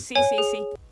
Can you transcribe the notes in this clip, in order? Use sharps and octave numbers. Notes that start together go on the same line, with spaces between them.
C#5 G#5
G#4